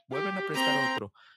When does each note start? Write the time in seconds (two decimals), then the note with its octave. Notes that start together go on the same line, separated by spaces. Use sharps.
0.12 G4
0.54 C4 G5 A#5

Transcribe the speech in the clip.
vuelven a prestar otro,